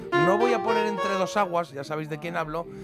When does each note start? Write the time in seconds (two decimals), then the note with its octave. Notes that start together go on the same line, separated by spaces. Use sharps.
0.12 F4
0.40 G4
0.69 A#4
0.98 C#5